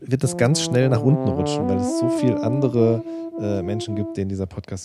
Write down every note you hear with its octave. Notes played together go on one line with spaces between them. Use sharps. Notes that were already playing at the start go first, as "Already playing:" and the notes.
F3
E3
D3
C3
D3
B3
E4
D4
E4
E4
E4
F4
E4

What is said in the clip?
wird das ganz schnell nach unten rutschen, weil es so viel andere äh, Menschen gibt, denen dieser Podcast